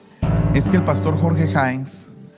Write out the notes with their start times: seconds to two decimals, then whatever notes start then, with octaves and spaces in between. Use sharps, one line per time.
0.22 A1 D2 G2 F#3
0.65 G2 F#3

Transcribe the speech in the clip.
es que el pastor Jorge Hines